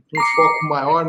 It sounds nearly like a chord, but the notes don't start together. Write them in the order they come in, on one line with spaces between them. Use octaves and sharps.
C7 A#5 D6 C#7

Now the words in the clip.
um foco maior